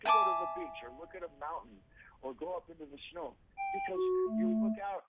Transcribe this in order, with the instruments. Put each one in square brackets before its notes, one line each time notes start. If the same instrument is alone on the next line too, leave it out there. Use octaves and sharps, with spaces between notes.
[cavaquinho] E5 G#5 A5 D6
[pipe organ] G5
F#4
A3